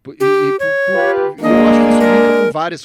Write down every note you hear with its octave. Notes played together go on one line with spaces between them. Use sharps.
G4
C#5
F4 G4 B4
G#3 A#3 D4 D#5
A#4